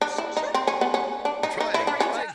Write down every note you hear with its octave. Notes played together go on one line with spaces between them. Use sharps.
D4
E4
D#4
C4
C#4
B3
C#4
D4
D#4
D#4
E4
D4
C#4